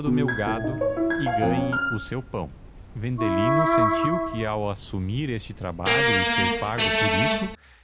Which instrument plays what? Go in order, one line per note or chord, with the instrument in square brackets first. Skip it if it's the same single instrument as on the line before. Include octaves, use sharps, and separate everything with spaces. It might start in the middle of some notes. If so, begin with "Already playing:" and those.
[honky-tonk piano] B2
G#6
A2
D#4
C#5
E4
G#6
F5
F2
C#4
F6
[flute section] E4 E5 C#6
[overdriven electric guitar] A#3
A3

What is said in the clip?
do meu gado e ganhe o seu pão. Vendelino sentiu que, ao assumir este trabalho e ser pago por isso,